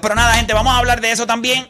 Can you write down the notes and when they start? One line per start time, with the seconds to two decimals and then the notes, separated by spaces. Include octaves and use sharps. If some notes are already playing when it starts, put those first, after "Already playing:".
0.17 D#1
0.53 F1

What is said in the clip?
Pero nada, gente, vamos a hablar de eso también.